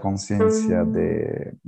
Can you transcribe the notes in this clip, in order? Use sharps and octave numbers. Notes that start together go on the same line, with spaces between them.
A3